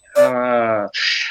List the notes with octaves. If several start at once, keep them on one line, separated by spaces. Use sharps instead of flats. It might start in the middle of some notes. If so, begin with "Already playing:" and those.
D5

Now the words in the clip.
А,